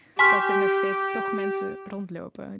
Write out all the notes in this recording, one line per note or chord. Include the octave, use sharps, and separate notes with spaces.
G4 G#5 C6 C#6 F6 B6